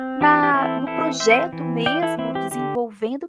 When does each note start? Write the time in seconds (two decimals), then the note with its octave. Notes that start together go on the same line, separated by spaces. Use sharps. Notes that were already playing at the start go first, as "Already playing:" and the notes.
Already playing: C4
0.21 E3 G4
0.43 G4
0.54 C4 E4 A4
0.87 E3 E4 A4
1.20 C4 C5 E5
1.53 E3
1.86 E3 D5 G5
2.02 E4 A4
2.19 C4 E4
2.35 G4
2.51 D3 G4